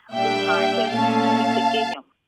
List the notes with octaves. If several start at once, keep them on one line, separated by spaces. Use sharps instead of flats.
A#2 G3 D4 E5 G5
A#2 A3 C#4 F5 A5